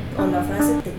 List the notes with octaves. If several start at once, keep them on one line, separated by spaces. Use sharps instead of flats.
D4
D4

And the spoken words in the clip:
o la frase te